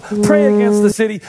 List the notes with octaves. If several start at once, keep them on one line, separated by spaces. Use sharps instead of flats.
G#3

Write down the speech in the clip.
Pray against the city.